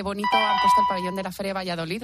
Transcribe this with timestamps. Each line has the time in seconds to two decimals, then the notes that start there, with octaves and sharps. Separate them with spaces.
0.24 B5
0.32 G5
0.41 B5
0.49 F#5
0.58 B5